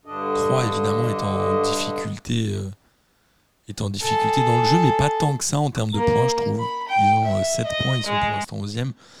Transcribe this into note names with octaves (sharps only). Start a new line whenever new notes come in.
G2 D3 D4 D#5
G#4 A4
A#3
B5
G5
E5
D#5
G#3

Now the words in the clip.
3 évidemment est en difficulté, est en difficulté dans le jeu, mais pas tant que ça en termes de points, je trouve. Ils ont 7 points, ils sont pour l'instant 11e.